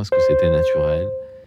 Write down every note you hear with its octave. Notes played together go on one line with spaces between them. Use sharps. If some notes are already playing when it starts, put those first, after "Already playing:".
C5